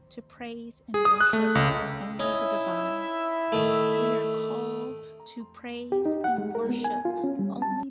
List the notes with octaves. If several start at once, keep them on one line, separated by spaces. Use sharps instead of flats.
G#4
D#6
F#6
A3
C#2
C#4 D#4 E4 E5
D#3 A3
G4
D#4
F#5
G#3
A#4
B3
G#5
F4
C#4
G3
A5